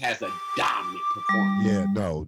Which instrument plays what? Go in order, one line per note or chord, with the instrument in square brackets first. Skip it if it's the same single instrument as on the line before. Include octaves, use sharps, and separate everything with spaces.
[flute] D6
[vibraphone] G3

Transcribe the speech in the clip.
has a dominant performance. Yeah, no,